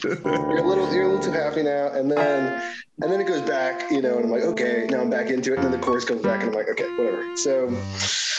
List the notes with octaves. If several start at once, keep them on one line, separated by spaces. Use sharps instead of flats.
D2 D4 A#4 G5 B5
F4 G#4 A#4 E5
F4
A3
F2
C#6
G3
F4
G2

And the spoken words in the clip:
you're a little you're a little too happy now, and then and then it goes back, you know, and I'm like, okay, now I'm back into it, and then the chorus comes back, and I'm like, okay, whatever. So.